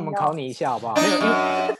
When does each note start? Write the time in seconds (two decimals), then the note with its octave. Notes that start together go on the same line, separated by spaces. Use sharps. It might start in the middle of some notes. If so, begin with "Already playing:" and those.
0.96 D4 D#4
1.21 F#2